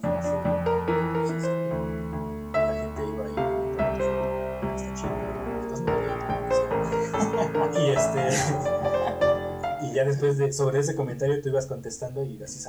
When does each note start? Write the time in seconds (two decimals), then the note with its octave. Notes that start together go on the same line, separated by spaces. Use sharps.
0.03 F2 D4
0.24 D4
0.45 F2 D4
0.66 A#4
0.88 E3 A#4
1.15 A#4
1.29 E3
1.43 C5
1.71 D2
2.13 D2
2.54 D2 E5
2.96 D2
3.37 C3 F5
3.79 C2 E5
3.99 C5
4.20 C3
4.62 C2
5.04 A#1
5.46 A#3
5.87 A#1 A#4
6.09 G5
6.29 A#1 G5
6.50 C5
6.71 A1 A#4
6.92 A#4
7.14 A1 A4
7.33 A#4
7.55 D3 A#4
7.75 D5
7.96 A1 E5
8.17 F5
8.38 F1 G5
8.65 D5
8.80 F1 D5
8.94 C5
9.21 F1 D5
9.64 F5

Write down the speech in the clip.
frase o algo que tú quisieras escribir y la gente iba y comentaba tu foto, ¿no? De, ah, está chida, o estás muy prieto, o lo que sea, ¿no? y este. y ya después de, sobre ese comentario tú ibas contestando y así se